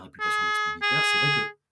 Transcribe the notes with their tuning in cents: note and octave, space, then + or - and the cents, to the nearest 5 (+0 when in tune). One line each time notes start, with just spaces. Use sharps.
G#4 +30
G#4 -5